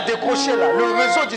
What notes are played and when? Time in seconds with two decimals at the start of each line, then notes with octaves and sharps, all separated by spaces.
0.21 C#4
0.45 A#4
0.68 F4
0.92 F5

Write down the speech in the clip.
décroché là, le réseau du